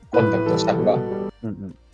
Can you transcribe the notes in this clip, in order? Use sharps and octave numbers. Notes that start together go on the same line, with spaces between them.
A2 B4
E3 G3 A4
B2
G3